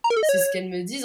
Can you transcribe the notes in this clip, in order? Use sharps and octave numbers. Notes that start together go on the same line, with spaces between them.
A#5
A#4
A4
D#5
C#5